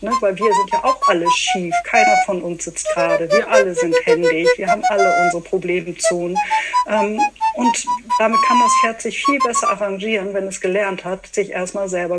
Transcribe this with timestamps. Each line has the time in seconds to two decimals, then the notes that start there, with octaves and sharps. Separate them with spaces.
0.11 C6
0.42 C6
0.51 A#5
0.57 B5
0.72 A#5
0.87 C6
1.02 C#6
1.26 B5
1.47 F#5
1.71 F5
1.94 F#5
2.86 D#5
2.97 C#5
3.08 D5
3.30 D5
3.53 C5
3.76 B4
3.92 B4
4.07 A#4
4.23 B4
4.44 B4
4.67 F5
4.83 F#5
4.98 F5
6.04 E5
6.35 G#5
6.51 A5
6.74 B5
6.96 A5
7.18 G#5
7.41 A5
7.64 A#5
7.87 B5
8.10 B5
8.33 C#6
8.44 C6
8.54 B5
8.66 C6
9.25 C#6
9.40 C6
9.55 C#6
9.64 D6